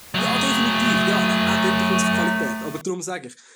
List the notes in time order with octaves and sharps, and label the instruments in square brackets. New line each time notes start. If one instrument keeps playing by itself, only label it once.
[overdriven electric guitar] F#3 G#4 [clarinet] A3